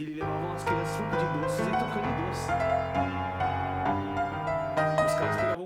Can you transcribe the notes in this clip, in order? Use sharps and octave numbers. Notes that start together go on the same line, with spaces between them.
G#1 G4
G#1 A#4
D#3 B4
C5
A3
F#5
F1
F1 F5
E5
F5
F#2 F5
F#1 F#5
G2 F5
F5
D#3
E5
D#3 D#5
D#5
E5
G#2
E5